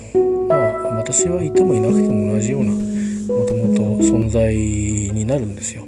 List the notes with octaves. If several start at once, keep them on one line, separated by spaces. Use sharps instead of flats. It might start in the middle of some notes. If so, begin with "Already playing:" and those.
F#4
E5
E5
F#4
F#4
G#3
G#4
G#3
G#3
B4
G#3
E4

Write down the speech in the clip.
まあ私はいてもいなくても同じようなもともと存在になるんですよ。